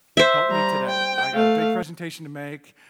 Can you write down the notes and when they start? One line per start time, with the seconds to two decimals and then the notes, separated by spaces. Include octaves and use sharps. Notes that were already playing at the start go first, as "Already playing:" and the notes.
0.17 C5 E5
0.50 G3 A#5
0.88 G5
1.33 A3 F5